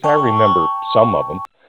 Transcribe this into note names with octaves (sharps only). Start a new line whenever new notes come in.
G5 A5 C#6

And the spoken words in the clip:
I remember some of them,